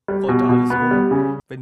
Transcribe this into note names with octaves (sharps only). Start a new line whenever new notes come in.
G3
B2
B2
B3
G3
C#3